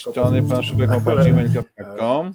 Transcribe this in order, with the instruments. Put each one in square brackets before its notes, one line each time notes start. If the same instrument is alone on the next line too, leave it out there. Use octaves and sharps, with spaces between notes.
[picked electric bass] A2 D3
A2
E3
A#2 D#3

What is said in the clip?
strony planszówek.gmail.com